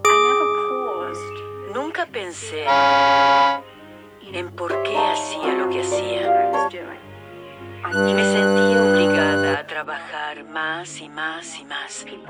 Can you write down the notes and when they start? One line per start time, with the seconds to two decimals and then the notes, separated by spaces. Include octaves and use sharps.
0.05 G#4 D6 D7
2.68 C#4 F5 B5
4.70 G4 C5 C#5 E5
4.94 D#4 F#5 A5 C#6
5.43 C4 F4 F#4
5.91 D5
6.23 G4 F5
6.53 C#5 G5 A5 C#6
7.91 G2 F#6